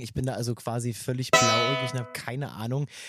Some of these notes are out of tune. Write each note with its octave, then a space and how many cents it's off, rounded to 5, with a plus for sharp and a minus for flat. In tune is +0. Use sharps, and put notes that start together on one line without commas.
B3 +15 E5 -30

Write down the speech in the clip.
Ich bin da also quasi völlig blauäugig und habe keine Ahnung.